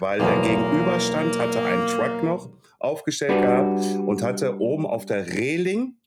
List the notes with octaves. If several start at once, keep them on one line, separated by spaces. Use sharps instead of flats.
B1 E2 F3 A#3
G3 D4 F#4 B4